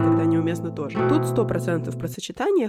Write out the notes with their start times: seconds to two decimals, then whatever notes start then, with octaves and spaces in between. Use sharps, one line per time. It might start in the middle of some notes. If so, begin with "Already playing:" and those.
Already playing: A2 E3 A3 C4
0.95 B2 A3 C4